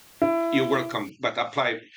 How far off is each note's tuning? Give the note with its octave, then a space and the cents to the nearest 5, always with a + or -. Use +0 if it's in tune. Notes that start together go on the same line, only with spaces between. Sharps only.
E4 +20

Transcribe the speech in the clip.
you're welcome, but apply